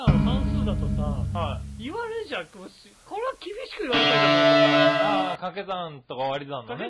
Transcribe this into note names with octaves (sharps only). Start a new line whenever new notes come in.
G1 C#2 G#3
D3 E5